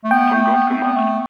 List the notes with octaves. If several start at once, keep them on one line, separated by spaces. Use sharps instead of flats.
A3
B3 G5
A3
B3
C4
B3
A3